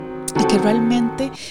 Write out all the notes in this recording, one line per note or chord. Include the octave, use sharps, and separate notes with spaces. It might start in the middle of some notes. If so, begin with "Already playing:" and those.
Already playing: D#3 F#3 C4
D#3 F#3 C4 F#4 A4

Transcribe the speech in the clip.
y que realmente